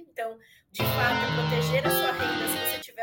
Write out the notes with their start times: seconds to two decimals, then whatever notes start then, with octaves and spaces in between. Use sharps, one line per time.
0.80 F1 A#2 C5 E5
1.10 C4 A#5 F#6
1.29 D#3
1.85 F3 G4 E6 G#6
2.19 G2 D#3 G5 F#6 G6
2.55 D#4